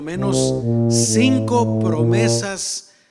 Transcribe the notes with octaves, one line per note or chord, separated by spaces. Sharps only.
C2 C3
A#2
A2
A2
A#2